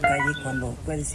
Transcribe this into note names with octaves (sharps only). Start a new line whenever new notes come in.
F5
F#5
B5
F#6